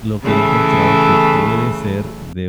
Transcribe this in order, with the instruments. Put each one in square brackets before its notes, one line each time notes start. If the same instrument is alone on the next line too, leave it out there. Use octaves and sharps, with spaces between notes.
[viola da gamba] C#3 E3 A3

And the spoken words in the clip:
lo que he encontrado que puede ser de